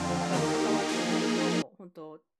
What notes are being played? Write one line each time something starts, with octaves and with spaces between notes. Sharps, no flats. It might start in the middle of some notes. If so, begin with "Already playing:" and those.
Already playing: F2 D3 F3 C4 F4
D#3 A#3 D#4 G4
F3 A#3 D#4 G#4